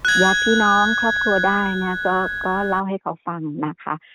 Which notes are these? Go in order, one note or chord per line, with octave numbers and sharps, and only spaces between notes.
F#6 G#6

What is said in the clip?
ญาติพี่น้องครอบครัวได้เนี่ยก็ก็เล่าให้เขาฟังนะคะ